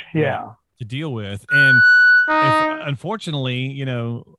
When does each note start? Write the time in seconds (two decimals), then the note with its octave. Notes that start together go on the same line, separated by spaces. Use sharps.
1.51 F#6
2.30 D#4